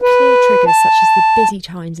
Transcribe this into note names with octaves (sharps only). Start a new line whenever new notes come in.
B4
A5